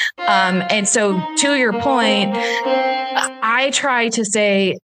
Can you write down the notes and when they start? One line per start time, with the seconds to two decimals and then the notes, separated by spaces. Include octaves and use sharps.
0.18 F4
1.10 D#4
1.71 A#3
2.01 C4
2.32 A#3
2.63 C4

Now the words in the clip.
Um, and so to your point, I try to say